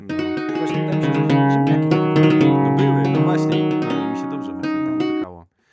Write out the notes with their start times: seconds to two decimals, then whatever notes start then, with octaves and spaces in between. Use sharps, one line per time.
0.09 D#4
0.19 F#4
0.37 D#4
0.49 G#4
0.55 F#4
0.69 D#3 F#3
0.92 D#3
1.03 C#3
1.14 D#3
1.30 C#3
1.67 D#3
1.91 F#3
2.16 D#3
2.23 F#3
2.30 D#3
2.41 C#3
2.79 C#3
3.05 F#3
3.15 D#3
3.52 F#3
3.71 D#3
3.82 D#4
3.90 C#4
4.63 D#4
5.00 F#4